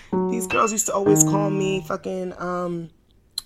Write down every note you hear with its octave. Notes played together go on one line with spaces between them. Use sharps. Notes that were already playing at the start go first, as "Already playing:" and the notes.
F#3
E7
D#3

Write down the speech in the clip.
these girls used to always call me fucking um